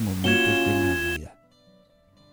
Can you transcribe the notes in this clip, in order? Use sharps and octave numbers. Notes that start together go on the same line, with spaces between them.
A#3 C#4 F4 F#4 F#5 G#6 E7 G7